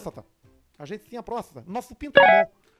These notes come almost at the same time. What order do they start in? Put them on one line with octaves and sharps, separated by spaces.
C#5 A#5 F#5 G#5 E5